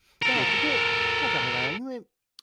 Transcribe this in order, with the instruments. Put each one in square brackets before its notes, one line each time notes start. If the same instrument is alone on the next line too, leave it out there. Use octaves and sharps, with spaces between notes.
[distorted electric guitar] A4 A#4